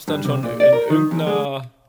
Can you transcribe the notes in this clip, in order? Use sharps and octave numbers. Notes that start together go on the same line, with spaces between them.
G2
C3
A#2
D5
A#4
D#3
E2
G#3